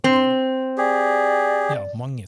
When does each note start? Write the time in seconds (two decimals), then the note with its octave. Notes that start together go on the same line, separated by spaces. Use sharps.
0.04 C4
0.78 G4 G#4 D5